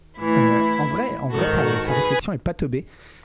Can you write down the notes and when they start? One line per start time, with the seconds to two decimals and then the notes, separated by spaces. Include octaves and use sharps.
0.17 A2 E3 E4
1.30 G#2 D#3 F#4 A4
1.58 F#4 A4
1.86 G#4 B4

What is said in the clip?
Euh, en vrai, en vrai sa, sa réflexion est pas teubée.